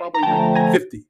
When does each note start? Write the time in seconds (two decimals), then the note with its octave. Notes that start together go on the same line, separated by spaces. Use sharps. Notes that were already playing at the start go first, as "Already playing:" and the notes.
0.14 A#5
0.23 D3 F3 A3 G5 A5
0.55 G#5 A#5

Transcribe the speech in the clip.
probably like 50.